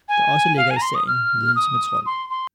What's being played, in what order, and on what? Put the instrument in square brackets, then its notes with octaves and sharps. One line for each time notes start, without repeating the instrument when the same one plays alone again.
[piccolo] G#5
F5
G#5
A#5
C6
D#6
F6
D#6
C6
C6